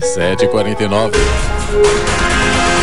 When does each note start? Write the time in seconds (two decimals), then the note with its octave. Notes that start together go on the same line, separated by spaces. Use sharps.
0.02 C#4 B4
0.21 B2
0.39 F#4 B4
0.57 A3
0.76 G#4
0.94 G#3
1.13 G#3 A4
1.32 D#4
1.50 G#4
1.69 G#3
1.87 G#3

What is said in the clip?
Sete e quarenta e nove.